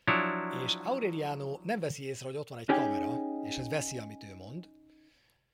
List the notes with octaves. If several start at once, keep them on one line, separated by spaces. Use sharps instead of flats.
F3 F#3 D4 E4 C#5
C#4 D#4 G4 G#4